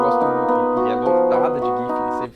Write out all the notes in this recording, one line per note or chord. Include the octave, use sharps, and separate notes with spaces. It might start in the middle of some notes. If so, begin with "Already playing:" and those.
Already playing: A#3 B3 F4
D#4
B3
F#4
F3
B3
F#4
D#4